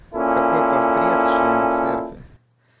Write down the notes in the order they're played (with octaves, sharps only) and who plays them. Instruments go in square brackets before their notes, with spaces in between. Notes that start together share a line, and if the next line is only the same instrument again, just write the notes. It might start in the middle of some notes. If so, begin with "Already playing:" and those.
[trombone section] A#2 C#4 E4 A4